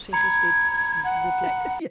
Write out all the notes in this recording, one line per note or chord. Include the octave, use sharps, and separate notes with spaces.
A#5 B5 G#6 C#7
F#5